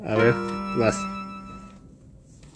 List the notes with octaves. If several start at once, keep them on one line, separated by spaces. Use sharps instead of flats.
G3 F4 A#4 E6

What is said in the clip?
A ver, vas.